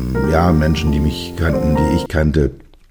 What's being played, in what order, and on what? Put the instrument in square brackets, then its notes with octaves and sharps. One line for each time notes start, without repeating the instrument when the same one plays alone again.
[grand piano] D2 D3 F3 A#4
G4
A#4
F2 F3
D5
D2 D3 F3 C4 C5
A#4 A#5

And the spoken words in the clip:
ja Menschen, die mich kannten, die ich kannte.